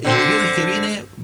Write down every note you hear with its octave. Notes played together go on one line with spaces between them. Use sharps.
D3 C4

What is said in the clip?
y el viernes que viene,